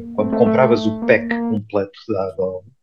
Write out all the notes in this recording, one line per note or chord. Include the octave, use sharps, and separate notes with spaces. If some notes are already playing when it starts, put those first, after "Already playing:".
Already playing: A#3
A3 C4
A3 C4
A3
A#3
A#3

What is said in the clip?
Quando compravas o pack completo da Adobe.